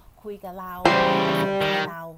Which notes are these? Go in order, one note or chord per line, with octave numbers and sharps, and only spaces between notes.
E2 C#3 G3 C5
D#3